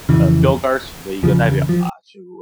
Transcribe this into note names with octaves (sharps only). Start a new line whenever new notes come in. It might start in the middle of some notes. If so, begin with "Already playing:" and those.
F2 C#3 E3
E2 C#3 F3
F3